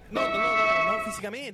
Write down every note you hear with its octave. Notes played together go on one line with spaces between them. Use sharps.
E5 C#6